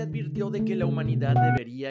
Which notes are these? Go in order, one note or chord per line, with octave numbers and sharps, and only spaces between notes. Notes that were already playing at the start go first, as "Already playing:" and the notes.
Already playing: D#3
C#3
A3
A3
C#3
B2
B2
F#5